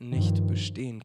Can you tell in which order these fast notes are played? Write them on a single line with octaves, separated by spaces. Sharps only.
D#3 G2 F3